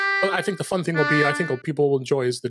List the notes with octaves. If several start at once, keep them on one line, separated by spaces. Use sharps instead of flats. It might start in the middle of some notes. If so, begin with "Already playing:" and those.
Already playing: G4
D4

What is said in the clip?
But I think the fun thing will be I think people will enjoy is the